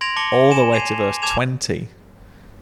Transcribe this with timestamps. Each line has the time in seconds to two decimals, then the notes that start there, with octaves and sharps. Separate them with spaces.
0.01 C6 G#6 A#6 D7 F7 F#7
0.16 A5 D6 A#6 C#7 G7
0.51 G#5 E7
0.73 G#6 C7 D#7 F7
1.03 D6
1.22 A5 D6 G#6 E7 F7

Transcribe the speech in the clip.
all the way to verse 20,